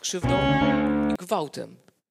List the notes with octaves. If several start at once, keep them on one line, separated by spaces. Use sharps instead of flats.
B1 B2 C#4
C#2 C#3
D2 D3
D2 D3